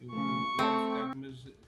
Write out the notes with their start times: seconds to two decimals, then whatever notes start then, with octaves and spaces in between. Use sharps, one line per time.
0.13 C#3 F3 A3 C#6
0.59 A3 C4 D#5 A5